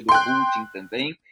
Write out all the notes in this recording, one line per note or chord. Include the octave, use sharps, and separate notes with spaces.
G5 C6 F#6